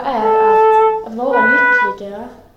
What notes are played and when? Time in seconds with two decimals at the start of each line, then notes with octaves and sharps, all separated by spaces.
0.21 A4
1.33 B4